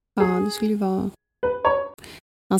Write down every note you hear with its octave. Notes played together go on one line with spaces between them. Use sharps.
G#4
B4
C#5